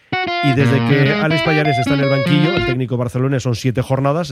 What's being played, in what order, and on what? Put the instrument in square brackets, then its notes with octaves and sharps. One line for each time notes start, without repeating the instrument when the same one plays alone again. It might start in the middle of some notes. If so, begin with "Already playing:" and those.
[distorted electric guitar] F#4
F4
A#2
D3
G#3
E4
G4
F5
C#4
C#5
F3
F4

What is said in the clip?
Y desde que Alex Payares está en el banquillo, el técnico Barcelona, son 7 jornadas,